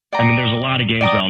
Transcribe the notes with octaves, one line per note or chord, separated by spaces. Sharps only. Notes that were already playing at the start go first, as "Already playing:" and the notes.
D5 G5 A#5 D#6
D5 G5 A#5 D#6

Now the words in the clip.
I mean, there's a lot of games that I'll